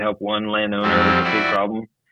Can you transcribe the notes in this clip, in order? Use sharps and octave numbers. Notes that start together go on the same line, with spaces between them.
F2 F#3 G3 C4
E4 F#4 D5